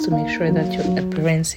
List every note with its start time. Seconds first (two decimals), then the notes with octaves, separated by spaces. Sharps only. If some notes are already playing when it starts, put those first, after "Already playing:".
Already playing: D#4
0.11 A#3
0.48 F#3
0.85 F#3